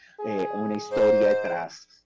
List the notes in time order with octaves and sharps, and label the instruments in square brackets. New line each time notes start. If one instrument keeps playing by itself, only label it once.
[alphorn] G#4
[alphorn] G#2 [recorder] C5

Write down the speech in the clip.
eh, una historia detrás